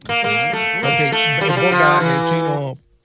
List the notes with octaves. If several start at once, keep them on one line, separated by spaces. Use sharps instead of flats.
A#3
A#3
A3
A#3
A3
G3
F3
G3
F3
E3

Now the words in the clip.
Eso dicen. Ok, Boca, eh, Chino,